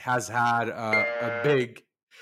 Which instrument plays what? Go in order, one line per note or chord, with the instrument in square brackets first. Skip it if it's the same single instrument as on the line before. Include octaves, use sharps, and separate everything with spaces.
[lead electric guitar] A#4 D5 [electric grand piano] C7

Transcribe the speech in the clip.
has had a, a big